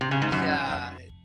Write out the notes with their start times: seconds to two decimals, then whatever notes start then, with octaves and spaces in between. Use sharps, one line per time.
0.01 C3
0.11 C#3
0.22 G#2
0.32 F#2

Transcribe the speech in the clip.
O sea,